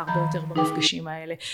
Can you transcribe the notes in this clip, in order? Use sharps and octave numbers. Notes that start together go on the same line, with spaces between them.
D#3 F3 A#5 B5 G6
D#4 G#4 B4 G5 D6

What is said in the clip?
הרבה יותר במפגשים האלה,